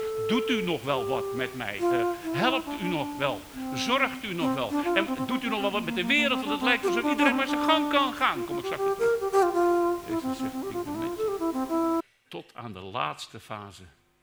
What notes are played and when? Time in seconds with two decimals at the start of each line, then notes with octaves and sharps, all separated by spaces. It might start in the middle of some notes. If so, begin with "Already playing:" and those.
Already playing: A4
0.91 G4
1.79 F4
2.23 E4
2.34 F4
2.45 E4
2.66 D4
2.81 D4
2.96 D4
3.53 C4
4.40 C4
4.70 D4
4.84 F4
4.95 E4
5.07 C4
5.17 C4
5.27 C4
5.43 C4
5.58 C4
5.72 A#3
5.86 A#3
6.01 A#3
6.16 A#3
6.31 C4
6.45 D4
6.60 C4
6.83 G4
6.88 F4
7.02 D4
7.18 D4
7.28 A#3
7.32 C4
7.46 D4
8.34 F4
8.48 F4
8.62 G4
8.77 G4
8.99 A#4
9.21 G4
9.32 G4
9.43 F4
9.53 F4
10.08 E4
10.22 C4
10.38 C4
10.52 C4
10.63 G4
10.73 F4
10.85 D4
10.95 E4
11.06 F4
11.17 A4
11.28 G4
11.39 E4
11.53 C4
11.69 E4